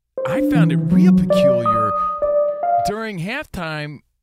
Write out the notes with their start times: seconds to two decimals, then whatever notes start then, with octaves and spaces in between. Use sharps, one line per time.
0.18 C5
0.36 D4
0.55 E3
0.92 F#3
1.30 D5
1.66 D#6
2.22 D5
2.63 F5